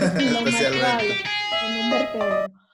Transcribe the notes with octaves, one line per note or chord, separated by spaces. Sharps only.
E4
F4
F#4
G4
G#4
E5
D#5
D5
D#5